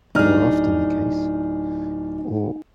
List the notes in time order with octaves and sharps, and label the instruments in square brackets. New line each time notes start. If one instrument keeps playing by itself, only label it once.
[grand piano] D1 D4 F6 [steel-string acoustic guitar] D#4 G#4